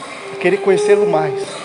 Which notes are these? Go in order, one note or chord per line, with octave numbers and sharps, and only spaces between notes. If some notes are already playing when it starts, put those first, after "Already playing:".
G4
G#4
G4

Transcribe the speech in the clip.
a querer conhecê-lo mais,